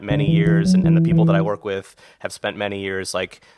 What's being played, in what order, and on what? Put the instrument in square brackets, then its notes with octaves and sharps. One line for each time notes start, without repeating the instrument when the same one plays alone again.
[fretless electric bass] D3
E3
E3
F#3
E3
E3